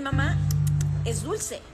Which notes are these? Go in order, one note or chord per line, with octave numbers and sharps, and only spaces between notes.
C2 G2 D3